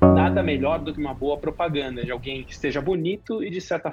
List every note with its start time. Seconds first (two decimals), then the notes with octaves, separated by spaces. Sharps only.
0.02 F#2 C#5 D#5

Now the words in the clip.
Nada melhor do que uma boa propaganda de alguém que esteja bonito e de certa